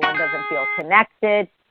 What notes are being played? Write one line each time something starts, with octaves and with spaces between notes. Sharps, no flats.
F#4 A#4 F#5 C#6
G#4 G6